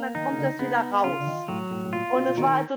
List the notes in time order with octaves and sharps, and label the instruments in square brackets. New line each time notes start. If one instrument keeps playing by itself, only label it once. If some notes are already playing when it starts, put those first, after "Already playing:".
Already playing: [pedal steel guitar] A#3
[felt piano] D#3 [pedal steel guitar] D#4
[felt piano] C#3
D3
[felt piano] C#3 [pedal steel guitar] B3
[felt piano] C#3 [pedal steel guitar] F4
[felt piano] D3
D#3
[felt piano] A2 [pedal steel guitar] F#3
[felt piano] A2
A2
[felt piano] A#2 [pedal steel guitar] F4
[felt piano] B2
A#2
[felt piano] B2 [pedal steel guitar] D#3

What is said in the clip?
dann kommt das wieder raus. Und es war also